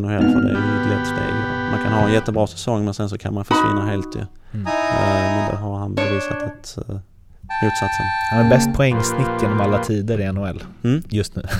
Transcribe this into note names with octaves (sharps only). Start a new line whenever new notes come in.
G#1 B2 F6
B3 G4
D#4 F#4 B5
D#4 E4 G#5 A#5 D#6
D4 C#5
G5 A5
C#3 A#3
A#2 F3 A#3 F4 G4 B4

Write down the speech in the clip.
NHL för det är ju inget lätt steg. Och man kan ha en jättebra säsong men sen så kan man försvinna helt ju. Mm. Eh, Men det har han bevisat att eh, motsatsen. Han har bäst poängsnitt genom alla tider i NHL Mm, just nu.